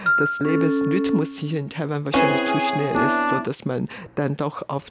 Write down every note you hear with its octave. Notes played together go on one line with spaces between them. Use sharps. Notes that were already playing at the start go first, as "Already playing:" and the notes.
F6
C#4 A4
E3 C4 C#4 E4 G#4
B3 D4 E4